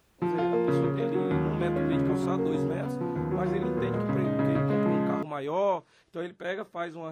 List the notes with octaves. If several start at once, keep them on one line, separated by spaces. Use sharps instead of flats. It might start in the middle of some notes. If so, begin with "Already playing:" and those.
F3
F4
A#3
C#3
C#3
A#3
F#3
D#2
G#3
F4
C#4
C#3
F#3
C#3
A#3
C#3
C#3
B3
F3
D#2
F#3
F4
B3
A#2
G#3
C#3
D#4
C#3
C#3
G#3
F3